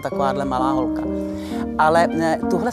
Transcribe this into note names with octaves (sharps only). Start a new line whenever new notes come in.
G3
D#4
G3
A#3
A#3
A#3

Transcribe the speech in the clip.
takováhle malá holka. Ale eh, tuhle